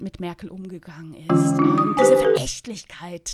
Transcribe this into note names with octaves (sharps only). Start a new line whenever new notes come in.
D3 E3 G#3 C#4 F4
D4 D#4
D#6
G4 B4 C5 G#5
G4 A4 B4